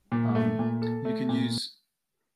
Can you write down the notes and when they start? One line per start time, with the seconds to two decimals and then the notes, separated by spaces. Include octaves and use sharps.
0.12 A#2
0.35 A3
0.59 A#2
0.82 A4
1.05 A3
1.29 A#2